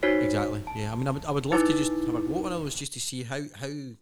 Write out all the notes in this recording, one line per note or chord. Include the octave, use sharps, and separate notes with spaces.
D#4 F#4 C5 C#5 B6
A5
D#4 E4 B4 D6 A6